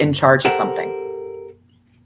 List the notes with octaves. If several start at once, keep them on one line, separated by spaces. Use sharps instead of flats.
G4 A4 A#4 C5 F#5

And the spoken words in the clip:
in charge of something.